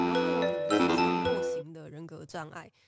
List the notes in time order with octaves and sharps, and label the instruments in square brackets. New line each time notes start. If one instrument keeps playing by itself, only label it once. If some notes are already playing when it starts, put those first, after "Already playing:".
Already playing: [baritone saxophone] F2 [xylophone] A5
[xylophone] B4
D5
[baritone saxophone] G#2 [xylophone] E6
[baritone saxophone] F2
E2
[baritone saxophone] F2 [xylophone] A5
[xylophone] B4